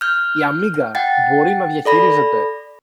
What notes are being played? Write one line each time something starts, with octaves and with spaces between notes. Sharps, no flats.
F6 G6
F#5 G5 A6
A4 D5 B5 A#6